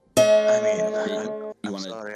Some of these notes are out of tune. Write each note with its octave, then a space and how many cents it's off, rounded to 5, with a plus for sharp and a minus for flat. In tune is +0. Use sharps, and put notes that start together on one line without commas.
A3 -45 C#4 +40 D#5 +40